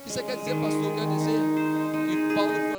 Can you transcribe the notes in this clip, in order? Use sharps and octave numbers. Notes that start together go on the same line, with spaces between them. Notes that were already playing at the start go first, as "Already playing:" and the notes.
Already playing: C#4
G#3
G#3
D#3
G#3
D#3
D#3
D#4
G#3
C5
D#4
D#4
G#4
G#4
D#4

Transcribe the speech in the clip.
que você quer dizer, pastor? Quer dizer que Paulo foi